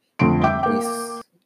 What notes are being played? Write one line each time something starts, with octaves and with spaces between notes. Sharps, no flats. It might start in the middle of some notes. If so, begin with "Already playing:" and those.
F2 D3 A3 C6 D7
E5 G5 D6
A#3 G5